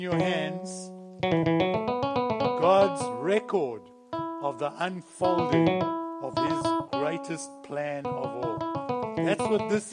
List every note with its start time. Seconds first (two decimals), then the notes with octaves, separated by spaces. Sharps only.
0.12 E3
0.20 F#3
1.23 F#3
1.32 E3
1.46 E3
1.60 F#3
1.74 A3
1.88 B3
2.03 C#4
2.16 B3
2.30 A3
2.40 C#4
2.44 B3
2.63 C#4
2.81 C#4
3.00 B3
4.13 E4
5.24 E4
5.38 B3
5.52 E3
5.67 F#3
5.81 E4
6.37 E4
6.50 E4
6.65 E4
6.93 C#4
8.05 B3
8.24 C#4
8.43 E4
8.61 E4
8.75 C#4
8.89 B3
9.03 A3
9.17 E3
9.39 B3
9.45 A3
9.59 A3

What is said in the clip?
your hands God's record of the unfolding of His greatest plan of all. That's what this